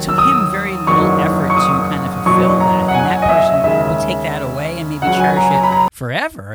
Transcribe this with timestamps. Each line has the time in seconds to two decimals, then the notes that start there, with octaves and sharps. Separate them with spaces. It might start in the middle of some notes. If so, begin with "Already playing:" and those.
Already playing: D#2 D#3 F#3
0.09 E6
0.18 D#6
0.87 F#1 E2 D#3 F#3 C#6
1.50 C#6
1.57 D#6
2.26 F#1 E2 B2 F#3 C#6
2.60 A#5
2.88 F#5
2.94 G#5
3.22 D#5
3.29 E5
3.64 D#2 C#3 G#3 E5
5.02 C#2 C#3 F#3 F#5
5.20 G#5
5.37 A#5
5.54 A#5
5.63 B5
5.72 A#5